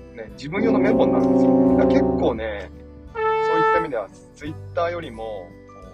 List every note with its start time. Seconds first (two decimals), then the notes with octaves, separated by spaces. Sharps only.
0.57 G2 C3 F#3 C4 C#4
3.16 A4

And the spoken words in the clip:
ね、自分用のメモになるんですよね。だから結構ね、そういった意味では、ツイッターよりも、